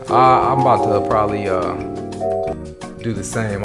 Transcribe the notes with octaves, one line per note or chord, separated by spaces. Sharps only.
F4 G#4 C5
G#5 A#5
F#5 G#5
D#4 G4 A#4 C#5 F5 G5
D4 F#4 A4
G4 A#4 C#5 E5 F#5